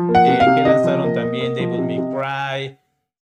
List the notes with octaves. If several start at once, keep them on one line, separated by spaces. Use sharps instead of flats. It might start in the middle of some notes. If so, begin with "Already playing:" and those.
Already playing: F3
A#3
F#5
C3
F5
C3
C3 D#5
F3
A#3
A#3
A#3
F3
C3
C3